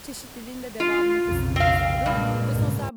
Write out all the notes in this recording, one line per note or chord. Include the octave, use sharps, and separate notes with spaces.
F4
B1 F2 C#3
C4 F5
G2 A#2 G#3 A#3
C#2 G#2 C#3